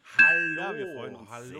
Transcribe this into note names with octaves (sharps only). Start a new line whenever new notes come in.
G6 G#6 E7